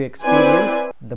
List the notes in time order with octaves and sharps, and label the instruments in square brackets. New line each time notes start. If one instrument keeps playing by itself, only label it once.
[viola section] C4 E4 B4 C5 D5 G#5